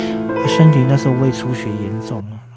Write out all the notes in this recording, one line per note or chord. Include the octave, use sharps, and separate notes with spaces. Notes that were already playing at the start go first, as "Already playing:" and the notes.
Already playing: A2 E3 A3 F4
A2
A2 C5
B4
A4
E3 B4
A3
A2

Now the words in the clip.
他身体那时候胃出血严重了。